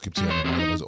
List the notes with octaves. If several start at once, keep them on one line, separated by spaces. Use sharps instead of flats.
G3
C#5 C6
B2 C4
D#4